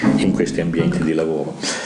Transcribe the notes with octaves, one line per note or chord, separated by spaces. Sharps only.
D3 G#3 A3 C4 C#4 D#4
D3 F3 F#3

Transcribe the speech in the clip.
in questa questi ambienti di lavoro.